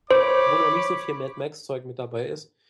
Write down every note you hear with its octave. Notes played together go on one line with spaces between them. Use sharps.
C5 C#5 B5 D6